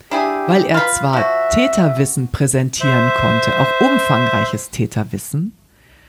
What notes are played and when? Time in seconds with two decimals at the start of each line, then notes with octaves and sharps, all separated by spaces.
0.11 D4 E4 G4 G#4
0.74 F4 B4 F5
1.13 F3 F#4 E5
2.81 C5 E5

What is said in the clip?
weil er zwar Täterwissen präsentieren konnte, auch umfangreiches Täterwissen.